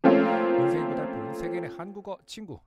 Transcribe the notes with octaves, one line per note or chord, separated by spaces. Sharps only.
F3 A3 A#3 C4 C#4 F4